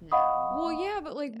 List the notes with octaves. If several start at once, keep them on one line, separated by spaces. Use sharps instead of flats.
D#5 F5 F#5 B5 C#6 D#6